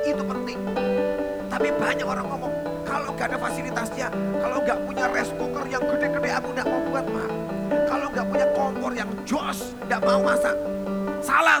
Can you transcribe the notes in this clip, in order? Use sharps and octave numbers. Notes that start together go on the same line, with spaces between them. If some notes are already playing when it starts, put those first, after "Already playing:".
Already playing: A4 D5
G3
B3
G3
A4
G3 G4 B4
D4
D4
G3
D4 E4 A4
E3
G3
E3
D4
E3
A3
E3
D4
E3
A3
E3
G3
D4
D4
G3
D4 G4
E3
B3
E3
D4
E3
B3
E3
D4 E4 A4
E3
A3
E3
G3
D4
D4
G3
D4 A4 D5
G3
B3
G3
D4
G3
B3
G3
G3 A4 D5
D4
D4
G3
G3
D4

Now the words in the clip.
Itu penting. Tapi banyak orang ngomong, kalau gak ada fasilitasnya, kalau gak punya rice cooker yang gede-gede aku gak mau buat pak. Kalau nggak punya kompor yang jos, nggak mau masak. Salah